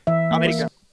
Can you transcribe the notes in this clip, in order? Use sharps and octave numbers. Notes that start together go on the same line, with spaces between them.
E3 E5
A#3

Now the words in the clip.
América.